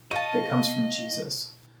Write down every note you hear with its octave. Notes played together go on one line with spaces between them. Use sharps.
C#5 D#5 F5 A5 D#7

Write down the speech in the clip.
that comes from Jesus.